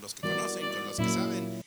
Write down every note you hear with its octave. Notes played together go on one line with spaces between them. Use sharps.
E3 G3 B3 F#4 A#4 D5
D5
A#2 F#3 A#3 C#4 E4